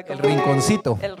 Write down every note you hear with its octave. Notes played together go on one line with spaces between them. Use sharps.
G#4
E4
F#4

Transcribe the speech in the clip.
el rinconcito.